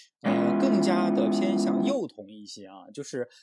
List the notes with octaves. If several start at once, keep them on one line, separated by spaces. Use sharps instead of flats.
E3 G#3 B3 C#4 E4 F4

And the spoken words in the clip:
呃更加的偏向幼童一些啊，就是